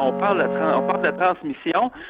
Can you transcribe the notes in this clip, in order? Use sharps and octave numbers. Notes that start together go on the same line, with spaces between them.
C#3 F#3 A#3